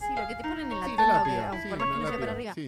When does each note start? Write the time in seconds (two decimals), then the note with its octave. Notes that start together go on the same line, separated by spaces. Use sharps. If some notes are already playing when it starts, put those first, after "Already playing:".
Already playing: G#4
0.17 F5
0.44 D#4
0.71 C#5
0.98 A5
1.25 G#4
1.52 E4
1.80 C#5
2.07 B3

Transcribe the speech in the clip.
Sí, lo que te ponen en la sí, la tumba, lápida. que, aun- sí, por más la que no sea para lápida, arriba.